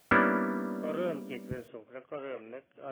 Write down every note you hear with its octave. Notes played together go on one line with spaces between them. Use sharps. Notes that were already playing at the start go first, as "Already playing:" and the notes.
G3 A#3 B3 C#4 D4 E4